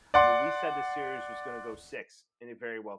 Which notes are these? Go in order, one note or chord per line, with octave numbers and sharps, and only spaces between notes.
D5 F#5 C6